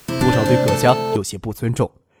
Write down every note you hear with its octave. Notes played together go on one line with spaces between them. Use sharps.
C3 E4
D4
C3 C4
A3 D4
A3 A4
C3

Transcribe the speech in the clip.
多少对葛家有些不尊重，